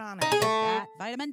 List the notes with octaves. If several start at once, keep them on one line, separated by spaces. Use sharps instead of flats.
D#4
G#4
A3